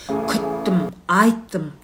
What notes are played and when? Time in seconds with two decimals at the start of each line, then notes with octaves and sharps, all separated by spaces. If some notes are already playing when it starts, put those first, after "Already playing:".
0.09 A1 C#3 A4 G#5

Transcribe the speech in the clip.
күттім айттым.